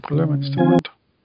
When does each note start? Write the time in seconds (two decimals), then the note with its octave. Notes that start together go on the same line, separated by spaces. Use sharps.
0.13 C#3
0.57 F3 C4 F4 G#5